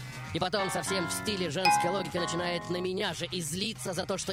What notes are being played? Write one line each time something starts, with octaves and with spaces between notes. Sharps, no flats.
F#3 G4 A4
F#2 E4 F4
C#2 B4 C5 G#5
E2 G#3 F#4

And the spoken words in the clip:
И потом совсем в стиле женской логики начинает на меня же излиться за то, что